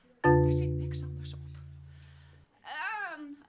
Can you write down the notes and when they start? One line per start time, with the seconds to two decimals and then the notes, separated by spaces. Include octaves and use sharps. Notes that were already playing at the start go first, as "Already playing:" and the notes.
0.24 E2 C#3 D4 F4 A5 A6